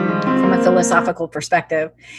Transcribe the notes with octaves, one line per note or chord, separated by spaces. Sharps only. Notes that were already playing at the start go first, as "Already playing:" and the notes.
Already playing: D#3 F3 G3
G#3
C4
A#3